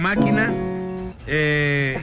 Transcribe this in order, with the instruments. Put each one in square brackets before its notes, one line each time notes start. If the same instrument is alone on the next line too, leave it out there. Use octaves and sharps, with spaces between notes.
[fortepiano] A2 C#3 [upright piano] B4
[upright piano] F#3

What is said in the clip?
máquina. eh,